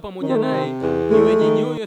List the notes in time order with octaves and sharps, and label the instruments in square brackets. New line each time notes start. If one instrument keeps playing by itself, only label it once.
[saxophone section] D#3 [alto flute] C#4
[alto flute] C4
A3
C4
[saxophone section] C3
E2
[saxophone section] G#3 [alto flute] A3
[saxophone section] D#3